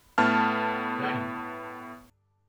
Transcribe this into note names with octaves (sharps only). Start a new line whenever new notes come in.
A2 A3 B3 A5 F6